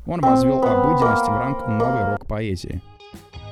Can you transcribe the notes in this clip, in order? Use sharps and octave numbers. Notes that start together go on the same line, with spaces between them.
C4
B3
A#3
A#3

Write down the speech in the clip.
Он возвел обыденность в ранг новой рок-поэзии.